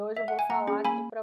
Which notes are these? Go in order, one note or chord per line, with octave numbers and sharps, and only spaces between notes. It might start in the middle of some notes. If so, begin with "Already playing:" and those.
E5
F#5
G#5
A#3 F#5 A#5
C#4 G#4
A#3 G#5 B5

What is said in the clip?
hoje eu vou falar aqui para